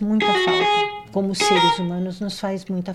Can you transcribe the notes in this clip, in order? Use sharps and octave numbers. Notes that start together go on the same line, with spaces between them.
G#4
F#4
F#4
G#4
G#4
A#4